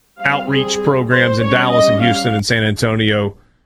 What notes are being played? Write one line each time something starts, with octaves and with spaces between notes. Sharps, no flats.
G3 C4 F5
G#4
C5
G3 C#4 C#5
D#5
F5